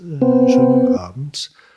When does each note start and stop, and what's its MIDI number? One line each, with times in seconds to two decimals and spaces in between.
0.22 0.96 59
0.22 0.96 60